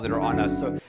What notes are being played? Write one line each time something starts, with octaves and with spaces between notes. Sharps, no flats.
G1 F#2 D3
E4
F#4
G1 F#2 D3 B4
D3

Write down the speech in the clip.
that are on us. So,